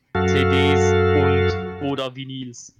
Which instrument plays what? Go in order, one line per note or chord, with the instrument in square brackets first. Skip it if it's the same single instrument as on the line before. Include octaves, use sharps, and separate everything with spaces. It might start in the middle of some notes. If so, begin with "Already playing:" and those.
[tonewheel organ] F#2 F#4 A4 F5